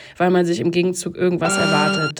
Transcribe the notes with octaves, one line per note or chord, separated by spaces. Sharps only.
G3 F6